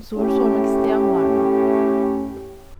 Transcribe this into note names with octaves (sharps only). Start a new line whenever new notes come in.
A2 A3 C#4 G4